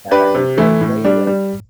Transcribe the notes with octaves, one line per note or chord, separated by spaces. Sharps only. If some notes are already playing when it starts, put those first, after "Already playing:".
D4 G4 B4
C3
E3 A3 E4
A2
G3 D4
G3